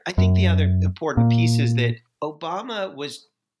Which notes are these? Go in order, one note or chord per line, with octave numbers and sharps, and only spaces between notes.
F#2
A#2